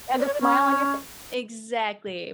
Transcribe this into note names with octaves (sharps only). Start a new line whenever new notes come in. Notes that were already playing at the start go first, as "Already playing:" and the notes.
D5
C#5
D5
C#4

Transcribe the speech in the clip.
and a smile on your face. Exactly.